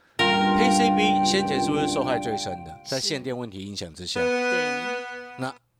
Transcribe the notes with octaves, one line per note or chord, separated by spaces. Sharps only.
C#2 G2 A#2 F4 A#4 G5
B3